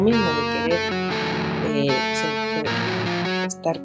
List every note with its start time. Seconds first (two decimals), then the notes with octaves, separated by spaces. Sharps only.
0.12 A#3 A#4
0.71 A3 A4
0.91 F#3 F#4
1.10 F2 D#3 F#3 A3 A4
1.89 A3 A4
2.66 A2 F3 A#3 A#4
2.86 F#3 F#4
3.06 F3 F4
3.25 F#3 F#4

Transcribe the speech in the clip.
mismo de querer eh, estar